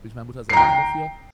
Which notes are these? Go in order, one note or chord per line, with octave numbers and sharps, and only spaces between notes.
G5 A#5 C7